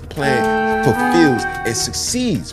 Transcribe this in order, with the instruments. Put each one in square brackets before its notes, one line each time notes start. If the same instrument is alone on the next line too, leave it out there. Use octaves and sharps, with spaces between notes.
[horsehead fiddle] A3 [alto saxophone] G5
[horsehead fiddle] B3 G#4
F#4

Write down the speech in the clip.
plan fulfills and succeeds,